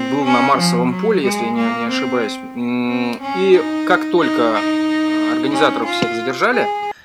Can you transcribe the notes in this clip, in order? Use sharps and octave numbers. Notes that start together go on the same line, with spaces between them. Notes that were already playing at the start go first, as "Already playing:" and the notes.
Already playing: C4
C#4
F3
F#3
G#3
A#3
C4
C4
C#4
D#4
D#4
D#4
C#4
F4
G#4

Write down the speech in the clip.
был на Марсовом поле, если не, не ошибаюсь, и как только организаторов всех задержали,